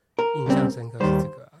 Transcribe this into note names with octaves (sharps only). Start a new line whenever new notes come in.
A#4
C#2 C#3 G3 C4
D#2 D#3 G3 C5